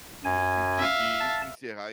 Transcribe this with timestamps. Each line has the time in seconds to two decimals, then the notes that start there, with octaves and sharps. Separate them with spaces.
0.25 F#2 G#5
0.78 E5 F5
1.20 A5